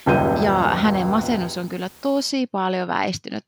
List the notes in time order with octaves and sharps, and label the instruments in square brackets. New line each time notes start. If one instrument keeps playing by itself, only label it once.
[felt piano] D#1 C#2 F#2 G3 G6 D#7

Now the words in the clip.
Ja hänen masennus on kyllä tosi paljon väistynyt.